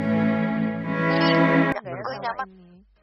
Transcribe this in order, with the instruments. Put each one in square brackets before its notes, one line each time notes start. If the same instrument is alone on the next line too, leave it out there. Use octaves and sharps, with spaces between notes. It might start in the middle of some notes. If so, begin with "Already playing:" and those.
Already playing: [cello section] A2 E3 A3 C#4
E3 G#3 C#4 E4